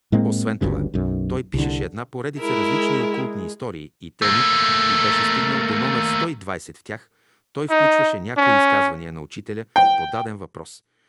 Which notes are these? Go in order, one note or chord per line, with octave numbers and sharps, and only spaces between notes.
A2 G#3 A#3 C4
G1 D2 G2 C#3
B1 F#2
C2 D3
G#3 E4 G#4 A#4
A3 A#3
D#4
C#4
G5